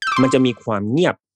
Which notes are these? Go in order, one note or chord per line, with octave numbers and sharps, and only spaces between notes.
C6 D6 E6 G6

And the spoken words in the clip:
มันจะมีความเงียบ